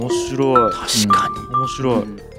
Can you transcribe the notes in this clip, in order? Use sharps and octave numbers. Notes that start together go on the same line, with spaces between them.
F4
E6
D6
D6